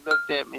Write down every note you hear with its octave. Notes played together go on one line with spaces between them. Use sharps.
F6